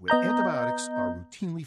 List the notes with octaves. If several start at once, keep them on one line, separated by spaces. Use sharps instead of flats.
B3 D#5 A#5 G6